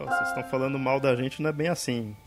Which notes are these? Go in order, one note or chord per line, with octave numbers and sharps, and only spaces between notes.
C4 F5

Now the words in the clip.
vocês estão falando mal da gente, não é bem assim.